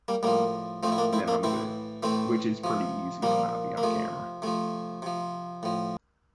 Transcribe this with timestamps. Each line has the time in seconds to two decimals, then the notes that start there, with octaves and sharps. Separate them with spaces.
0.08 G3 A#3
0.23 A2 F3 G3 A#3
0.83 F3 A3 C4
0.87 A2 E4
0.98 A#3 D4
1.13 C4 E4
1.28 A#3 D4
1.43 A2 E3 C4 E4
2.03 A2 E3 A3 C4
2.64 C3 F3
3.22 A#2 F3 G3 A#3
3.77 A#3
3.83 C3 F3 A3
4.42 C3 F3 A3
5.02 C3 F3
5.63 A2 F3